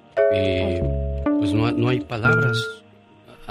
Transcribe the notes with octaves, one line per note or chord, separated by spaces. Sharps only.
G#4 C#5 E5
C#2
D4
A#2 A4 F6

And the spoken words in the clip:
y pues no, no hay palabras